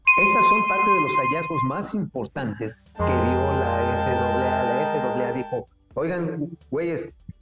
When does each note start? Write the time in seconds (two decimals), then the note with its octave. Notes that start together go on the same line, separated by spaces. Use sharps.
0.07 C6 D#7
3.00 F2 G#3 A#4 G5 A5 C6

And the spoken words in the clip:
esas son parte de los hallazgos más importantes que dio la FAA. La FAA dijo, oigan, güeyes,